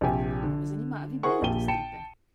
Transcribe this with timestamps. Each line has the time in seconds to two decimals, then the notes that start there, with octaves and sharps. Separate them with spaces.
0.01 A#1 C3 G4 G#5
0.43 D3
1.23 E4 G#4 A#4 C5 F#5 C#6
1.42 A#1 A#2 A#3 G4 D#7 G7
1.68 G5 A5 C#7 E7